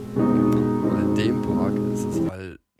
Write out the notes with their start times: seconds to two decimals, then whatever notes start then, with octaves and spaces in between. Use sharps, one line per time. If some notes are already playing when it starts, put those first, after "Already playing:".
Already playing: B2 G#3 C4
0.16 B2 G#3 C4 D#4
0.81 B2 G#3 C4 D#4
1.46 B2 G#3 C4 D#4
2.12 E3 G3 C4 E4